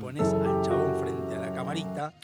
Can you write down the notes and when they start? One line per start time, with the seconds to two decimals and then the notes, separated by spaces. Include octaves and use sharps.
0.19 F#2 C#3 E3 A4
0.33 A4
0.45 G4
0.71 F#4